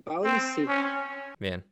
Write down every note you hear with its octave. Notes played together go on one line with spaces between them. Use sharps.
C4
C#4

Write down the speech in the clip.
Paoli sí. Bien.